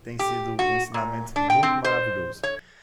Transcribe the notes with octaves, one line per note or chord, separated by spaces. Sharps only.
G4
F#4
A#2
D4
G5
C4
C5
C#5